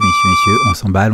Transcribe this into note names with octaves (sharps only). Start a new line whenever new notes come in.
D6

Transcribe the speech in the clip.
messieurs, messieurs, on s'emballe,